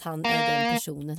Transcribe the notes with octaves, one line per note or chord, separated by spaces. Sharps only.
A#3